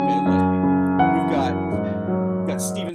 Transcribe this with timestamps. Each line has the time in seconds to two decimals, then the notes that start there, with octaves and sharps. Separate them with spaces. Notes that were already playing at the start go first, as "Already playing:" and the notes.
Already playing: D3 F#3 C#4 G#5
0.26 F#2
0.63 C#3
0.99 E3 F#5
1.35 F#2
1.72 G#2
2.07 F#3